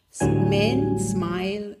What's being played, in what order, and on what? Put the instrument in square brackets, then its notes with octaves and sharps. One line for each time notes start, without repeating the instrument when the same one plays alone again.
[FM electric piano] A1 D2 A2 F#3 G3 G#5